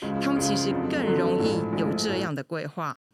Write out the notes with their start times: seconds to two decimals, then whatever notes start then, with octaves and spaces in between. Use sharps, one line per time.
0.02 C#2 C#3 F3 G#3
0.36 C#2 C#3 F3 G#3
0.71 F2 D3 F#3 A3
1.04 F2 D3 F#3 A3
1.39 A#1 A2 F3 G#3
1.73 A#1 A2 F3 G#3
2.09 A2 F#3 A3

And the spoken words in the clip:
他们其实更容易有这样的规划。